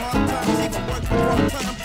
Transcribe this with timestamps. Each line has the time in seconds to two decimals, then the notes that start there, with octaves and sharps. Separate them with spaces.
0.13 D#2 G#3 C#4 B4
0.27 E2 D#4 G5 G#5
0.46 F#2 B2 E3 A3 D#4 E4
0.72 B2 E4
1.10 C3 E3 G3 A#3 F4
1.36 D3 F#3 G#3 C#4 D#4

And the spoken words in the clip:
hard times, even worked part time